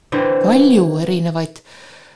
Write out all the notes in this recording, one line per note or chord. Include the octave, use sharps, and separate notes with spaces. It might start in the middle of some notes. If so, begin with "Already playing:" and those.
D3 E3 C4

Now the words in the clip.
palju erinevaid